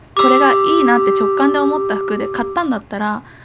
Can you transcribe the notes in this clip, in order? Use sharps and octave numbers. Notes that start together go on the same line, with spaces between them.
G4 D6 E6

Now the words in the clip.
これがいいなって直感で思った服で買ったんだったら